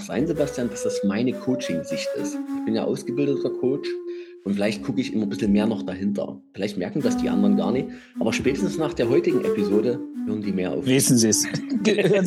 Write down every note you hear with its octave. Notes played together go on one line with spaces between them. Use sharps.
B4
A4
B4
D5
C#5
C#5
C#5
D4
C#4
C#4
F4
C#4
B3
B3
B3
C#4
D4
F4
F4
F#4
A4
G#4
F4
D4
B3
C#4
D4
F4
D4
C#4
D4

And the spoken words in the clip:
sein, Sebastian, dass das meine Coaching-Sicht ist. Ich bin ja ausgebildeter Coach und vielleicht gucke ich immer ein bisschen mehr noch dahinter. Vielleicht merken das die anderen gar nicht. Aber spätestens nach der heutigen Episode hören die mehr auf. Wissen Sie es. hören